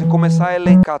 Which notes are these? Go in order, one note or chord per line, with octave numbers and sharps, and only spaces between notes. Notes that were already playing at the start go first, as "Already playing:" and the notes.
Already playing: E3
F#3